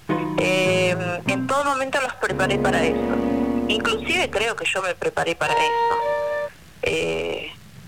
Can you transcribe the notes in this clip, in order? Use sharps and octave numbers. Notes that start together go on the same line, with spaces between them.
D#3 F#3 D#4 F4 B4 C6
A2 E3 F#3 G#3
B1 C4
C#2 A#2 C#3 G#3 B3 C4
A#4
D5